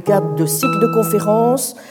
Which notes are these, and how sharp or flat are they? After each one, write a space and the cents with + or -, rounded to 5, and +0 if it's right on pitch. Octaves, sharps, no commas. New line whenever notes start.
D#3 +0 G#4 +0
E3 +0 E6 +0